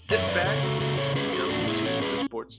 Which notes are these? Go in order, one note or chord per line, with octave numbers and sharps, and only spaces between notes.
F#2 C#5 E5
B4 D5
C#3 A4 C#5
F#4 A4
C#3 F#4 A4
A4 C#5
C#4 G#4 B4
F#4 A4
A2 D4 F#4
E4 G#4
C#4 A4 C#5
G#4 B4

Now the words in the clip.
sit back and jump into the sports